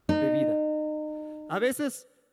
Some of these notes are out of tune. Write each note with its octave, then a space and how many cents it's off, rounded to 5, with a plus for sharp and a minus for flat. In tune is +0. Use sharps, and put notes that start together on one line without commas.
D#4 -30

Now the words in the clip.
de vida. A veces